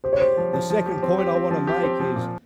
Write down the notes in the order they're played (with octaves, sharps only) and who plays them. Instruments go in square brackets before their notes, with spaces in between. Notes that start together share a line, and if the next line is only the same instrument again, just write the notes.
[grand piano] G4 [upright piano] C5
[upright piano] C#5
[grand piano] G4 [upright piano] C5
[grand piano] F3
F3
F3
G4
C4
G4
C4
F3
G4
C4
F3
A#2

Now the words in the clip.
The second point I want to make is